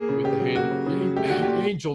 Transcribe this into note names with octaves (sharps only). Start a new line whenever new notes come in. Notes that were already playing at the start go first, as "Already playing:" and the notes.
Already playing: A#3 G#4
C#3
C#3 G4
F#3
A#3 F#4
C#3
C#3
F#3
A3 G4
A#2 F#4
G4
A#2